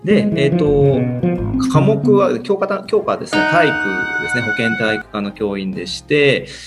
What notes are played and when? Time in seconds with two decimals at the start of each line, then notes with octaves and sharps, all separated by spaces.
0.11 G#3
0.32 E3
0.52 F3
0.66 F#1
0.81 C#3
0.94 B2
1.23 F3
1.38 G#1
1.54 C4
1.75 C#3
2.03 B3
3.33 D#4 F#5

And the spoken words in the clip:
で、えっ、と、科目は、教科、教科はですね、体育ですね、保健体育科の教員でして、